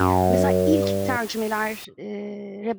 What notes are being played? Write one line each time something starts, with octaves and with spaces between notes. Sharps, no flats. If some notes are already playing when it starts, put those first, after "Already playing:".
Already playing: F#2
G2